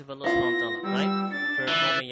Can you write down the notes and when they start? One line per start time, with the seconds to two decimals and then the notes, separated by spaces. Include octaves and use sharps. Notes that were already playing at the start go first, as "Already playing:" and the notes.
0.24 B3 E4 F4 A#6
0.83 G3 E6
1.31 D4 A6
1.68 E3